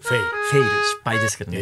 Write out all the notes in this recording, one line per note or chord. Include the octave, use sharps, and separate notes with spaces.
A#4
G#4
G#4
C#5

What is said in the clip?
フェイル。フェイル。失敗ですけどね。